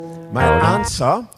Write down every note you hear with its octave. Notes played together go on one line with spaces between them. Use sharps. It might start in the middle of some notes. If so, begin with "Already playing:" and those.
Already playing: E3
A#3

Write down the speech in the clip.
my Ahora, answer